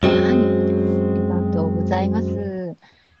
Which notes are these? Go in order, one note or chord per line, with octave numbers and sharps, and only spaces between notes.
F#2 F#3 G#3 C4